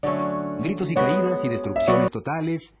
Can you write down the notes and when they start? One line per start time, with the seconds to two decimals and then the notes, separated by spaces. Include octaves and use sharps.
0.03 D3 F#3 A3 C#4 D5
0.96 G#3 B3 F#4 C#5
1.76 E5
1.87 F#3 B3 F#4 D5